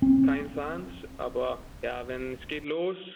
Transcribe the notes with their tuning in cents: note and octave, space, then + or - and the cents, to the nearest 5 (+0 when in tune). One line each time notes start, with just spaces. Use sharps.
C4 +45